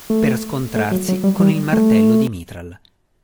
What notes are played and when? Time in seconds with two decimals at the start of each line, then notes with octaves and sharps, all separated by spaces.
0.10 A3
0.76 A3
0.92 F#3
1.08 F#3
1.24 G3
1.40 G3
1.73 A3